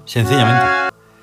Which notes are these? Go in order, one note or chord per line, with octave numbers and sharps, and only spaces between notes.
C#4 F#4
F#5
F5 G#5
F#5
F5 G#5